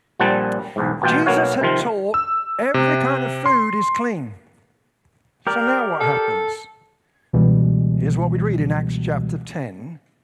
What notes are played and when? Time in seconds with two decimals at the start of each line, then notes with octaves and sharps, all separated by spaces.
0.20 A#1 A#2 G3 C4 F#5 A5
0.76 B1 E2 G#2
1.02 A1 B2 F4 G5
1.26 B1 A#3 B3 F#4 C#5 F5
1.61 C3 D#3 F3 F4
2.14 E6
2.74 C3
3.46 C6
5.47 G4 A#4 D5
6.00 A4
7.33 C#2 B2 E3 G3 G#3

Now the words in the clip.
Jesus had taught every kind of food is clean. So now what happens? Here's what we read in Acts chapter 10,